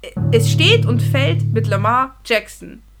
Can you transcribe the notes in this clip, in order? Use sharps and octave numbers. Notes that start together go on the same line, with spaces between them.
A2 D3 F#3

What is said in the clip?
Es steht und fällt mit Lamar Jackson.